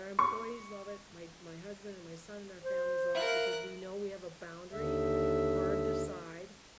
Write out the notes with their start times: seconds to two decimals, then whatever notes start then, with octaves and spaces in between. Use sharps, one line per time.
0.19 C#6
2.64 C5
3.15 E4 A#4 F5 F#6
4.73 D#2 D3 E5